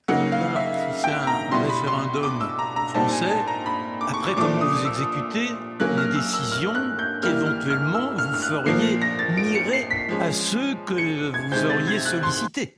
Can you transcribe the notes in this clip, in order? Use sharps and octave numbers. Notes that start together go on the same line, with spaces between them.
C#3 F#3 A#3 D#4 F#5
F5
E5
G5
A#5
B2 G3 B3 E4 C6
B5
C6
D6
E6
A#5
A#5
A#2 G3 C4 D#4 A5
G#5
A5
A#5
B5
D6
C#6
A#2 F3 A3 D4 D6
D#6
E6
F#3 A#3 C#4 F#6
F6
E6
E6
F6
F#6
G6
E3 G3 A#3 F6
F6
F6
E6
F6
F6
F#6
A#2 F3 A#3 C7
A#6
A6
D7
C#7
C7
B6
F3 G#3 C#4
C#7
G#6
C3 D#3 G#3 C4 G6
A6
G#6
F#6
C6